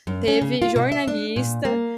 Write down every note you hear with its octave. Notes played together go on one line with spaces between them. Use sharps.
F#2
C#4
C#3
F4
B2
E5
D4
A#2
A#3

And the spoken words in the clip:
teve jornalista